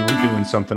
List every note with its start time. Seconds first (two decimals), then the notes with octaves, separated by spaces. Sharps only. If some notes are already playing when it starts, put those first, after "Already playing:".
Already playing: E4
0.08 C4 D4
0.17 B3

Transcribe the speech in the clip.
were doing something